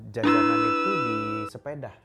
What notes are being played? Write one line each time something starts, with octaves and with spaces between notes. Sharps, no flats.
D4 E4 B4 E6